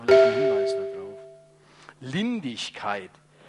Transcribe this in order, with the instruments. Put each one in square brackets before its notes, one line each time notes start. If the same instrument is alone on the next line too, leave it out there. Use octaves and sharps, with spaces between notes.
[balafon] G4 E5